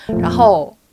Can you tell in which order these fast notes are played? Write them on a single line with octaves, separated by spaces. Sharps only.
A3 F3 A#2 F2